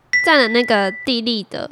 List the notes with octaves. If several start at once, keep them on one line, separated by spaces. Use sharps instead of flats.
B6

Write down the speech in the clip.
占了那个地利的